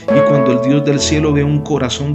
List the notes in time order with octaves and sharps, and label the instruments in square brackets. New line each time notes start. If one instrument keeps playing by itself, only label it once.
[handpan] A3 C#5